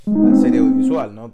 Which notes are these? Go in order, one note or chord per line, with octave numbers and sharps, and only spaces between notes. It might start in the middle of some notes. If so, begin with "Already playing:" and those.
G#3
D#4
B3
C4